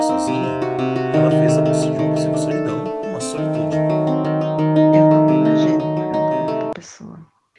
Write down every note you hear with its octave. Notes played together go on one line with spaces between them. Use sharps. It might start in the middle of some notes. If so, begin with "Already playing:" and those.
Already playing: A#3 D#4
C4
C3
C4
F#4
C3
F#4
D#3
D#3
A3
A3
A3
D#3
A3
D4
A4
A3
A3
A4
C4
D#3
A3
D#3
F#3
C4
D#3
D#4
D#3
D#4
D#3
A3
C3
D#4
F#3
D#4
F#3
D#4
C3
A3